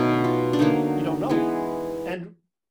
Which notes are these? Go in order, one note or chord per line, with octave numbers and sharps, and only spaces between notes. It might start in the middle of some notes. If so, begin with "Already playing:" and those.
Already playing: B2 F#3 A3 D#4
F4
D4
D3 F#3 A#3 D#4
E3 G#3 B3